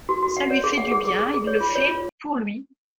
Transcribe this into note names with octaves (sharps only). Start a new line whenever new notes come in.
F#4
F#4
F#5
C#5
G#4
F#5
G#4
G#4
G#4
G#4
C#5
F4
C#5
F4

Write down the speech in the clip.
ça lui fait du bien, il le fait pour lui.